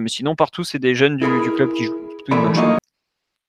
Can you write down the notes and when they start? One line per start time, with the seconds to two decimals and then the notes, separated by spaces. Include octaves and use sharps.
1.22 E4 G#4 A#4 B5
2.31 B1 F#2 E3 A3 D5 B5
2.55 F#3 A3 A#3 D#4 F4 D#5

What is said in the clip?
Mais sinon, partout, c'est des jeunes du, club qui jouent. C'est plutôt une bonne chose.